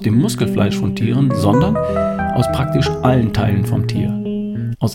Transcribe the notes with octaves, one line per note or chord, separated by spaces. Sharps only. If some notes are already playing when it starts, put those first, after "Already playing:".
Already playing: G3
B2
G3
G3
B2
D#3 C#5
B4
E2
D#5
G3
E5
E2 G5
E5
D#3
E5
E2
G#4
G#3
A#2
A#2
G#3
G#3
A#2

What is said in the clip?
dem Muskelfleisch von Tieren, sondern aus praktisch allen Teilen vom Tier. Aus